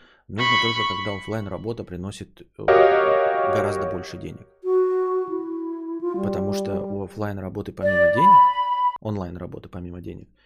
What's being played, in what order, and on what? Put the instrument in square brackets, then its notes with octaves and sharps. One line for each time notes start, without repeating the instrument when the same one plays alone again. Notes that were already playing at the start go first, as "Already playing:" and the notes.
[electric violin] B5 C#6
[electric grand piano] F#4 G4 A#4 C#5 D#5 F5
[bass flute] F#4
E4
F4
G3
[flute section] D5
B5